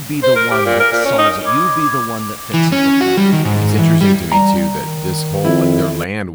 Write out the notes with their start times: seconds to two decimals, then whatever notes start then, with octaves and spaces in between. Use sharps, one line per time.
0.23 C5
0.36 A#4
0.51 G4
0.65 A#2
0.80 A#4
0.92 A#2
1.05 C#4
1.18 D#4
1.45 B5 D6 G#6
2.54 E3
2.72 C#4
3.01 F#4
3.17 G3
3.33 D#3
3.45 G#2
3.79 E3
4.01 G3
4.32 G3 A#5
4.80 D#3
5.44 F2 E4